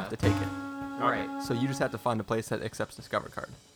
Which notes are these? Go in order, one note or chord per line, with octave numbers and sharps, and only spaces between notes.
G2 C#4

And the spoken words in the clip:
have to take it. All right, So you just have to find a place that accepts Discover card.